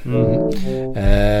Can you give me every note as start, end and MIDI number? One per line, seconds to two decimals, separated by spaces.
0.12 0.48 52
0.12 0.48 54
0.12 0.48 57
0.12 0.48 63
0.12 0.48 69
0.12 0.48 73
0.63 0.89 48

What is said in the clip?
Mm. Mm.